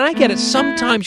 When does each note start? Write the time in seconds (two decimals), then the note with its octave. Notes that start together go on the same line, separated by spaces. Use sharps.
0.13 A3 B3
0.54 E4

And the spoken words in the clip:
And I get it. Sometimes